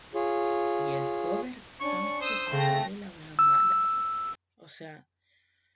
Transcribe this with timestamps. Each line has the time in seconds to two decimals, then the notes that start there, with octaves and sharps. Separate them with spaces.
0.15 F4 G#4 C#5
1.80 C#4 D4 C#6
2.21 C5 D#6 E6
2.52 C#3 A3 C4 A#6
3.39 E6